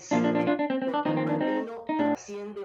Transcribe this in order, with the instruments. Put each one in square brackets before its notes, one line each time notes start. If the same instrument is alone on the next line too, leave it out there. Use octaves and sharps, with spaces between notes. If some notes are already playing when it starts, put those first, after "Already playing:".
[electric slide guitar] A#2 F3 A#3 D4 F4
D4
D4
D4 F4
D4
C4
C4
D4
F2 D#3 A#3 C4 D#4
C4
D4
C4 D#4
D#4
A2 D4